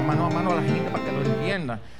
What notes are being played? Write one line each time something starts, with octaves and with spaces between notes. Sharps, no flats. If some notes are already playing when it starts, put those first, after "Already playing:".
Already playing: C3 D#4
A2
G3
G3
A2 C4
G3
C4
G3
C3 A3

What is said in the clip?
mano a mano a la gente para que lo entienda.